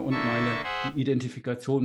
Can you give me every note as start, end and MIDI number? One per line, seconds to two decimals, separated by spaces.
0.11 0.61 50
0.11 0.61 58
0.11 0.61 76
0.11 0.61 81
0.11 0.61 85
0.64 0.88 68
0.64 0.88 72
0.64 0.88 76
0.64 0.88 78
0.64 0.88 84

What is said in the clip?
und meine, die Identifikation